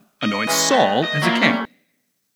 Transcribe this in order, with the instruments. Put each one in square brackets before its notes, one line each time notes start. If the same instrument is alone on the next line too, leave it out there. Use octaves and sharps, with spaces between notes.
[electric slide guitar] D#5
[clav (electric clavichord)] E3 G#3 C#4
A3 B3
[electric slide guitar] D#5
[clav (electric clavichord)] F#3 E4 F4 [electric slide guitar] A#3
[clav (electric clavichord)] G3 A3 C#4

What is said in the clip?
anoints Saul as a king.